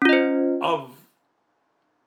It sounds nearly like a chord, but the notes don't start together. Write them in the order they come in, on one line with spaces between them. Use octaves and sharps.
C#4 F4 D#5 C5